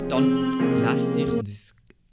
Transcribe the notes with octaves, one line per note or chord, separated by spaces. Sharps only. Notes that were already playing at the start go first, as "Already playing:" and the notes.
Already playing: C3 F3 G#3 C#4
C4
C3 F3 G#3 A#3 C#4